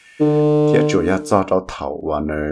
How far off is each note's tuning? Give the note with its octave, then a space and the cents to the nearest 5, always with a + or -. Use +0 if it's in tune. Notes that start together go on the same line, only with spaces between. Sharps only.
D3 +40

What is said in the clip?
Thiết chủ yếu cho cho thầu và nó